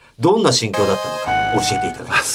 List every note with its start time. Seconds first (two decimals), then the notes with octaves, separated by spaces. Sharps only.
0.74 C5 D#5 G#5
1.28 G#1 F#5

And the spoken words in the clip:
どんな心境だったのか教えていただきます。